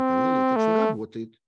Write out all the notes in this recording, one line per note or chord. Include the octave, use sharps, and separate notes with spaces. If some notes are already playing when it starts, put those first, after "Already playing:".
Already playing: C4
A3